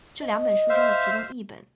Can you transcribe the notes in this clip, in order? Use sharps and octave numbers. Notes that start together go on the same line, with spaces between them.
D#5
C5 E5 F5